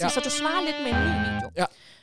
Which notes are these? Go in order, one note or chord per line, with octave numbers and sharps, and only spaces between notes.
D4 D5
E2 G#2 G5 G6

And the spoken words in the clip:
Ja. Ja. Så du svarer lidt med en ny video. Ja.